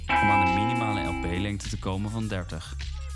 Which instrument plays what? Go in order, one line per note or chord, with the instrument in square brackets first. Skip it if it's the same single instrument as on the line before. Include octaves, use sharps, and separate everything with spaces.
[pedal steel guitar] C4 E4 G#5 B5 G6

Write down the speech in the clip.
om aan de minimale LP-lengte te komen van 30.